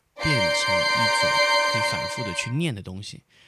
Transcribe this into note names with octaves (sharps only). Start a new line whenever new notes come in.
D5 A#5 C6 G6 C7 D7